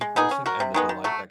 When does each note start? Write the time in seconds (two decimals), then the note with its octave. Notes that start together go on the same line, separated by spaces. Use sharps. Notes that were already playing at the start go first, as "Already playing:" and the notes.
0.01 G#3
0.16 B3 D#4 G#4
0.31 C#4
0.46 F#4 A#4
0.60 C3
0.74 D#3 G#3 B3
0.89 D#3
1.04 F#3 A3